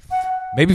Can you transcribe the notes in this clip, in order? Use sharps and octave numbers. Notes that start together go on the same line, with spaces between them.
F#5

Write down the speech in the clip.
Maybe